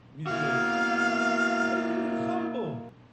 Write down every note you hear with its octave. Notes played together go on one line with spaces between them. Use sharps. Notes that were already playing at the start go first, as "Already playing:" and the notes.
A#3 E4 F#4 F5